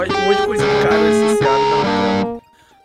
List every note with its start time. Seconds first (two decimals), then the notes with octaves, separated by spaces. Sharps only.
0.10 G4 G#4 G5
0.59 C#2 G3
0.91 A3
1.41 C#2 A#5
1.84 G3 A#3 D4